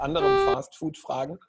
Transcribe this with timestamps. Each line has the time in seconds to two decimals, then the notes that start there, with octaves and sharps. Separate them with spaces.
0.20 G4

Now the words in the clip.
anderem Fastfood fragen?